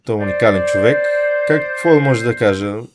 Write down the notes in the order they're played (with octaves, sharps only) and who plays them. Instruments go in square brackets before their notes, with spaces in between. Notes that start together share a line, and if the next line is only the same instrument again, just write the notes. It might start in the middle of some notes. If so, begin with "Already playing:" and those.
[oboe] C5 [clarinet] D5